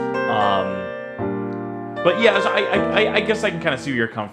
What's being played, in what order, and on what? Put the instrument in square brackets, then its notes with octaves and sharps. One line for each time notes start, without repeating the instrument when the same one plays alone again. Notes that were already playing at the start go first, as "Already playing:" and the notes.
Already playing: [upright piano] C3 G3 A#3 [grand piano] G4 A#4
[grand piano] C5
D5
[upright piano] A#2 G3 D4 F4
[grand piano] D5
C5
A#4
C5
[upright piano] E2 E3 A#3 E4 [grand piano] D5